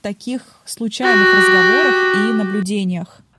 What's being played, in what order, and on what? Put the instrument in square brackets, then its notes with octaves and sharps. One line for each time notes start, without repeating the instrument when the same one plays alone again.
[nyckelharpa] F#4 G4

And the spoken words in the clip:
таких случайных разговорах и наблюдениях.